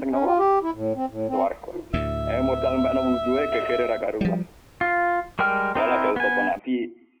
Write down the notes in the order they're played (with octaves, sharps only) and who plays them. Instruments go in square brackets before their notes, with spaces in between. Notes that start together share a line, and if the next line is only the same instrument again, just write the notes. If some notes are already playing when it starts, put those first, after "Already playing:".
[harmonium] C#4
F4
G4
E4
A2
C4
A2
C4
[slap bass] D2 A2 [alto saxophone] E5
[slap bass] F3 G3
[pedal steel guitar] F4
G3 G#3 A#4 G5 F6
C4 D#4 E4 A#4
B3 G#5